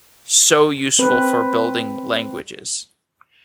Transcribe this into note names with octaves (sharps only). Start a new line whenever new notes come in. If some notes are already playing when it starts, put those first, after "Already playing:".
C4 B4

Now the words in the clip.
so useful for building languages?